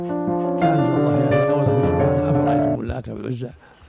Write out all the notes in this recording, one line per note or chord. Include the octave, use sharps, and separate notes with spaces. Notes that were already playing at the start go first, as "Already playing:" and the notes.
Already playing: F3
D4
F3
C#4
E3 F5
D4
D3
C#4
C#3 D5
D4
C#3
F2
D3 C#5
D4
D3
F5
D4
E5